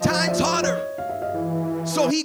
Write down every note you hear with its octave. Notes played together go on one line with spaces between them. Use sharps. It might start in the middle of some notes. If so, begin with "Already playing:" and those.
Already playing: F3 D#5 F5
D5 E5
C#5 D#5
F5
E5
D#5 F5
E3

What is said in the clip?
times hotter. So he